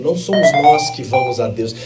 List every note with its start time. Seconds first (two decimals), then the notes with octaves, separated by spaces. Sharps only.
0.33 D#5
0.43 E5
0.54 F5
0.64 F#5
0.74 G5
1.13 G5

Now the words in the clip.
Não somos nós que vamos a Deus.